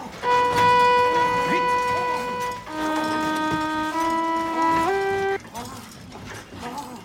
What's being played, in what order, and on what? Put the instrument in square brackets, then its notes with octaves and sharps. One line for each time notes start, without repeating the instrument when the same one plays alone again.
[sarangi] B4
B4
B4
D#4
E4
E4
G4